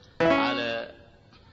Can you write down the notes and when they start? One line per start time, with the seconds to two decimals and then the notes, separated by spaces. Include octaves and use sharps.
0.20 E3
0.25 E4
0.30 C#4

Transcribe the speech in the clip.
على